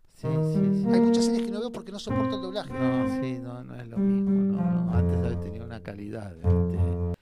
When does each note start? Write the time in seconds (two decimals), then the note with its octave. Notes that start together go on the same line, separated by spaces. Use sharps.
0.24 D#3
0.54 G3
0.85 A#3
2.10 C4
2.71 C4
3.96 G3
4.27 G3
4.57 F3
4.89 F2
6.44 F2
6.75 F2